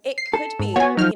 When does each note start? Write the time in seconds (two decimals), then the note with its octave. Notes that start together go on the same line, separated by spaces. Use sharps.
0.18 C7
0.33 A4
0.60 G#2
0.76 B3 F#4 C#5 G#5
0.97 F3 F#3 D#4 F6